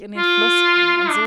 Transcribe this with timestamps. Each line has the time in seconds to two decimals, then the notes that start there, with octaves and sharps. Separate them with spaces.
0.17 F4
0.97 F4
1.10 D4